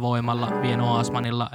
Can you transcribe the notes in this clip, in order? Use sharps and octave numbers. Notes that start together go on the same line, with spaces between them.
B2
G3 B3 D4 G#4
B2
G3 B3 D4 G#4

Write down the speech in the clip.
voimalla Vieno Asmanilla